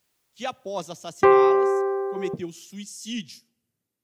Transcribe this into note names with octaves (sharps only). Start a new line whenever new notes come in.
G4 C5